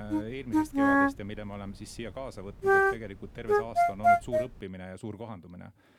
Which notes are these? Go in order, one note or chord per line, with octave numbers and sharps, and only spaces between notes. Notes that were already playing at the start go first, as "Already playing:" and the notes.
D#4
D#4
C#4
G4
G#4
F5
F5
D#5